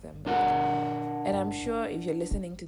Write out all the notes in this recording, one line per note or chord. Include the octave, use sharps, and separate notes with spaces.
D4 A#4 F#5